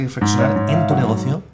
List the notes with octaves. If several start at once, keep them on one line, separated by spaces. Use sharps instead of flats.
G#2
C#5
G#2
E5
F5
F#3 F#5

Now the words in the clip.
y reflexionar en tu negocio,